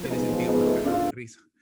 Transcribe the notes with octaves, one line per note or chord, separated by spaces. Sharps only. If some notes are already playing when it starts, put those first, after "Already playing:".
Already playing: F3
G#3 B3 D#4 G#4
F3
G#3 B3 D#4 G#4
A3
D4 F4 A4